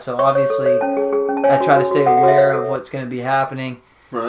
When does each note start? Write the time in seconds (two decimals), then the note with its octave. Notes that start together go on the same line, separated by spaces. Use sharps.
0.19 C#5 C#6
0.35 C#5
0.50 A4
0.66 C#5
0.81 C#4 A5
0.97 G#4
1.13 G#4
1.29 C#4
1.37 A5
1.44 C#5 G#5
1.61 F#4
1.76 F#4
1.91 F#4
2.06 A4 F#5
2.17 F#5
2.23 F#4 E5
2.38 C#5
2.53 A4